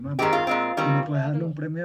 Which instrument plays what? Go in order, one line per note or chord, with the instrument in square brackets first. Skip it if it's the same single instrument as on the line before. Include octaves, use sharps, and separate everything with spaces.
[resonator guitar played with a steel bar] G#2 D#3 G#3 C4 G4
F4
A#2 G#3 C4
D#3 G3 C4